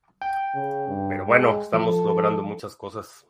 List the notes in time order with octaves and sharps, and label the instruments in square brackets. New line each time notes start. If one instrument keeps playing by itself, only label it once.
[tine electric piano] G5
[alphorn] C#3
G2
G#3
[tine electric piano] F3 [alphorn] A4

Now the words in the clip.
pero bueno, estamos logrando muchas cosas.